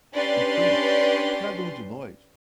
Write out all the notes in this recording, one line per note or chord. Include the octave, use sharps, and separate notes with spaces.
C#4 D4 G4 B4 D5 C6